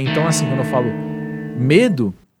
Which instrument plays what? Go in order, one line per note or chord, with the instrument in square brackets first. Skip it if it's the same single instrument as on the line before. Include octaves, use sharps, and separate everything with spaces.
[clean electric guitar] D3 D#3 A3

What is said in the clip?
Então, assim, quando eu falo medo,